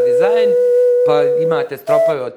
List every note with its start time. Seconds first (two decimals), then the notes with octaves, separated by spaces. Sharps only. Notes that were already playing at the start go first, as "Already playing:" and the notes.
Already playing: B4
1.88 E5